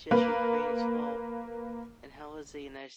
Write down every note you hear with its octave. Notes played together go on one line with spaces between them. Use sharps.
A#3 B4